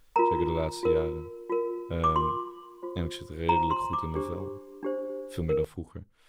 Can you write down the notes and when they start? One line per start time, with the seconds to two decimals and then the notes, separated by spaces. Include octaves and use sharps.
0.16 F4 A#4 A#5
0.83 F4 A#4
1.49 F4 A#4
2.04 D6
2.16 F4 A#4 C6
2.83 F4 C5
3.49 F4 C5 A#5
3.71 C6
3.93 D6
4.15 D4 G4 C5
4.83 D4 G4 C5
5.49 A#4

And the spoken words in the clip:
Zeker de laatste jaren. Um, en ik zit redelijk goed in mijn vel. Veel meer dan vroeger.